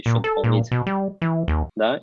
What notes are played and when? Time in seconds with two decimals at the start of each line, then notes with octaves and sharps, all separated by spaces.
0.06 A#2
0.24 A4
0.44 A#2
0.72 B2
0.87 G3
1.22 E3
1.48 D#2